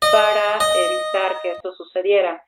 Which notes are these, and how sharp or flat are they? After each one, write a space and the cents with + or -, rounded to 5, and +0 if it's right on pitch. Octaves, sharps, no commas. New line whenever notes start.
D#5 -30
D#5 -5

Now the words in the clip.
para evitar que esto sucediera.